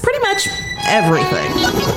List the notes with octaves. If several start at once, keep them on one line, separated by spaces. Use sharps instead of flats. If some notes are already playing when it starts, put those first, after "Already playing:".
B6
G#5
F#4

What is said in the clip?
Pretty much everything.